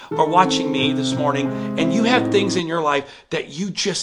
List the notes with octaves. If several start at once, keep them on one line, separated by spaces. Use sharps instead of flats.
D#3 A4
C4
C3
C3
G#3 G#4
C4 E4
A2 D#4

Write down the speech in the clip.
are watching me this morning and you have things in your life that you just